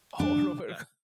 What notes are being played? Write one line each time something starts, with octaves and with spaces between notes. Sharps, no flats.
D4